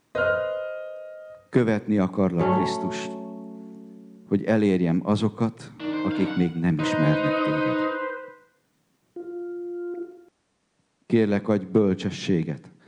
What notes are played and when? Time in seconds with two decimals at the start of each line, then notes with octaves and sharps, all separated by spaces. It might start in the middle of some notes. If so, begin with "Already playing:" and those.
0.15 B4 C5 D#5 F6
2.39 F#3 A3 C#4
5.80 D#3 D4
5.93 C5
6.12 D4 F5
6.27 F#5
6.79 D#4 B4 C5
9.16 F4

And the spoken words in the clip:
Követni akarlak Krisztust, hogy elérjem azokat, akik még nem ismernek téged. Kérlek, adj bölcsességet,